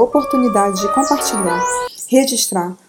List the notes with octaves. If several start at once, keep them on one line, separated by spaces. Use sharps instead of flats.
C#5 D6
D4 D5 D#5
C#4 F#4 G4 A4 A#4
B4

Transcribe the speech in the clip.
oportunidade de compartilhar, registrar